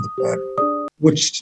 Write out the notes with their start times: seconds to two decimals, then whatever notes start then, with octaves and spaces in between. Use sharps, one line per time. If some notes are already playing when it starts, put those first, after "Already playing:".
Already playing: D#6
0.18 G4 C5
0.58 D4 G#4 D5 D#6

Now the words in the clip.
the pet, which,